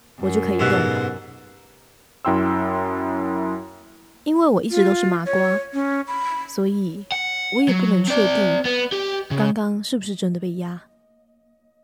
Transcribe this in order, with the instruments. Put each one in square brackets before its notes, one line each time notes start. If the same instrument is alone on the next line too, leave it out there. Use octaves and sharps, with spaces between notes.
[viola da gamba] F#2
[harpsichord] G#2 B2 [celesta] G4 E6 F#6
[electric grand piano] F#2 E4 G5 C6 E6
[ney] F4
C#5
C#4
B5
[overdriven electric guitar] F#5
F#3
C4 D5
B3
G4
C#3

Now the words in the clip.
我就可以动了，因为我一直都是麻瓜，所以我也不能确定刚刚是不是真的被压。